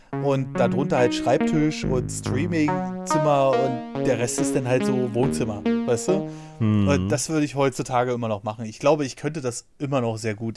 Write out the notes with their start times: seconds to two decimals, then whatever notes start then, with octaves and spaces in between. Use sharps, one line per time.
0.13 C#3
0.55 F#3
0.98 D#4
1.40 A#3
1.83 G#1
2.26 G#1
2.68 F#3
3.10 D#4
3.53 A#3
3.95 C#3
4.38 C#3
4.80 G#3
5.23 D#2
5.65 A#3
6.08 D#3